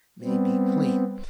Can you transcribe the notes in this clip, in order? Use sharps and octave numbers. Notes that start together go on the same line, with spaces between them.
G3 B3 C4